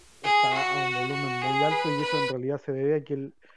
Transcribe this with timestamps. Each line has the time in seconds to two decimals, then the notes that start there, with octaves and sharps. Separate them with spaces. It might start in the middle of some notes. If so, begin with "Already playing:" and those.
0.24 G#4
0.54 F#4
1.12 F#4
1.41 G#4
1.71 B4
2.01 B4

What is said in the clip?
está a un volumen muy alto y eso en realidad se debe a que el,